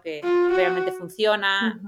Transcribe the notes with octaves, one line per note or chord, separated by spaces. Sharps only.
F4
F#4